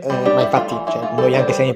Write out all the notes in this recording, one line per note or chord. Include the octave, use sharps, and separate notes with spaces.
G3
D4 G4
G3 E4
A3 F4
E3
E3 E4
E3 F4
G3 A4
D4
C5
G3 B4